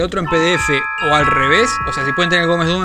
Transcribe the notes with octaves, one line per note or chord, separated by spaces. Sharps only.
A5 A#5 C6 E6 A6
D#6 G#6 D7 D#7
A#5 E6 G#6 D#7 F7
A#5 C#6 E6 B6
A#6 D#7
G#6